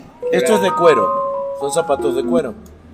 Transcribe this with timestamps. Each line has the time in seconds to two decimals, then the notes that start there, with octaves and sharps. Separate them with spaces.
0.22 B4
0.37 G6
0.51 A#5
0.68 D#6
0.86 C6
0.99 C#5
1.17 C#5
1.34 B5
1.61 G#5
1.78 F6
1.99 F4
2.24 B3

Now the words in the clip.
Estos de cuero. Son zapatos de cuero.